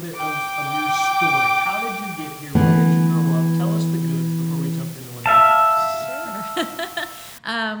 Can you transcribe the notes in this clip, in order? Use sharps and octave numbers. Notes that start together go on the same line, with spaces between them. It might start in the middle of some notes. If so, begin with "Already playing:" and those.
G5 D6
D3 E3 A3 B3 G#4
E5 F5 A5